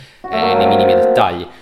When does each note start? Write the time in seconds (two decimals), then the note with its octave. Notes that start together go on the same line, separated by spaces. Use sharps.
0.24 F#4
0.33 A3
0.42 A#3
0.51 F#3
0.60 C4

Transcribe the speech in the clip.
eh, nei minimi dettagli.